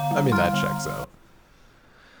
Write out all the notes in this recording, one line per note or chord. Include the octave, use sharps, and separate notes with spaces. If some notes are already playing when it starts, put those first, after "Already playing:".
Already playing: D3 F5 A#5
G3
G3 C6 F6
D3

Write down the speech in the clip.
I mean that checks out.